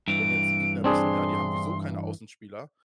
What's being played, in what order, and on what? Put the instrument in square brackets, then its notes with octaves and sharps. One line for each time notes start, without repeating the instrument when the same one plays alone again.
[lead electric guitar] G2 E3 [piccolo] D7
[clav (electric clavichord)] C4 D4 G#4 [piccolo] C6